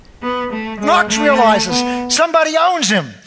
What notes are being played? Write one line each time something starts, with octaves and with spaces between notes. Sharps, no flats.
B3
A3
G#3
A3
B3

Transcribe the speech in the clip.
An ox realizes somebody owns him,